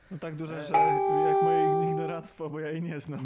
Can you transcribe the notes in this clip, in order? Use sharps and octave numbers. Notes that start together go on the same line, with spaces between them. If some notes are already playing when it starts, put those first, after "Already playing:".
G4 G#5